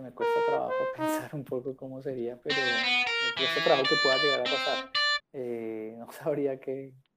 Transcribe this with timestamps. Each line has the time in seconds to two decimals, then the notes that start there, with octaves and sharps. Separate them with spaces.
0.21 A#4
0.68 C5
0.99 D#4
2.50 C4
2.84 B3
3.07 A#4
3.37 E3
3.85 D5
4.13 D5
4.46 C4
4.95 D5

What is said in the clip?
me cuesta trabajo pensar un poco cómo sería, pero me cuesta trabajo que pueda llegar a pasar. Eh, no sabría qué,